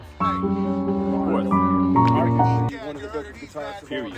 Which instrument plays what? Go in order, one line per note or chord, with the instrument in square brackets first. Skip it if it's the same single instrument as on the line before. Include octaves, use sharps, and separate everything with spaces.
[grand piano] F#2 C#6 E6
G3
C#4
G3
C#4
G3
F#2 B5 D6
C#4
A#2 A#5 C#6
A#2
A#2 F#5 A#5